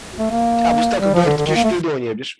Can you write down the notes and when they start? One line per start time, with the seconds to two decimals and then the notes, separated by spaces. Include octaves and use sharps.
0.19 A3
0.31 A#3
1.01 G3
1.14 F3
1.25 D3
1.37 D3
1.46 D#3
1.55 A#3
1.64 A3